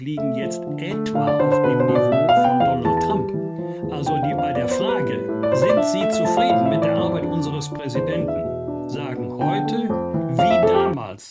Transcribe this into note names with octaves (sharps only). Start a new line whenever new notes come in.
A3 E5
F3
D3
A3
D3 F5
D5
D3 C5
C5
B2 B4
C5
B2
D5
B2 E5
F5
B3
G5
E2 F5
E2 A5
A5
G3
E3
F3
E2
D3 G5
F5
F2
F5
B3 D5
C5
G3
B4
A2
A2
D5
B2 C5
C5
D5
D4 E5
A3 E5
E5
F3 A5
F5
A2 F5
E5
E3
D5
F2
D4
D3
D4
E2 C5
D5
E2
E5
B2
D4
B2
B3
D3 G5
A3
F2
E3
F2 F5
E5
F2 A4
G4